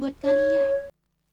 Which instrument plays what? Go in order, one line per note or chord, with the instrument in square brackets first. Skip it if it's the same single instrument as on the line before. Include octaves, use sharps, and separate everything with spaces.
[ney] C#5